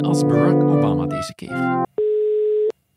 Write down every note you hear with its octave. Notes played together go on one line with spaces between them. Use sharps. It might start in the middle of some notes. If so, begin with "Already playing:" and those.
Already playing: D3 F3 B3
D5
D5
E5
C3 F3 C4 F5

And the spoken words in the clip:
als Barack Obama deze keer.